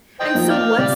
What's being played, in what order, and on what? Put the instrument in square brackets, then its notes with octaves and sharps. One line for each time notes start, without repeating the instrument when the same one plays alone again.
[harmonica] C5 D#5 G5
[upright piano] F3 A#3 D#4
[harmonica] D5 F5
[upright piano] C3 [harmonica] G4 D5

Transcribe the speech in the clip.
And so, what's